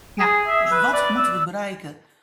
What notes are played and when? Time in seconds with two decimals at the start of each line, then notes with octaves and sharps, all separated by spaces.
0.19 G#4
0.47 E5
0.72 B4
0.93 D5
1.17 E6